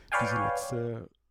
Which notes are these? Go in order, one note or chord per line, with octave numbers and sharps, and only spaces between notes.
B4 C#5 D5 F5 G5 G#5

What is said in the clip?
diese letzte